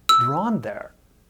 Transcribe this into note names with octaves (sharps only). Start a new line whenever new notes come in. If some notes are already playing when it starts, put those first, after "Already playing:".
E6